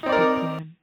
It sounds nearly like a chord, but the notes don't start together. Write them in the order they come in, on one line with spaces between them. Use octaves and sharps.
D#4 C4 D5 A#4